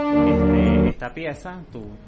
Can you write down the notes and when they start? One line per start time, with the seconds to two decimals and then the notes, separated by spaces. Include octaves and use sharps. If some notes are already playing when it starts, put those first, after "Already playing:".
Already playing: D4
0.11 D#2 D3 F#3 A#3